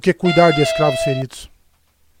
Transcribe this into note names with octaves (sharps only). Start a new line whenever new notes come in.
F5
E5